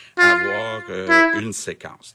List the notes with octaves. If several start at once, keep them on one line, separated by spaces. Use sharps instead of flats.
F4
E4